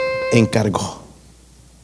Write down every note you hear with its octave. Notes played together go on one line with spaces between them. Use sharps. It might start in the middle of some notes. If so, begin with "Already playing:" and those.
Already playing: C5